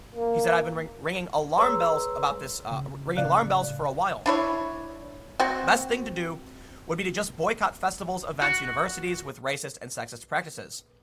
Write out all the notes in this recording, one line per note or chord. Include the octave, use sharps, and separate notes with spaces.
A#3
G#4 B4 C#5 A#5 C6 E6
C#3
A2 C#3 D5 F5 F#6
D4 E4 C#5
C4 F#4
F#4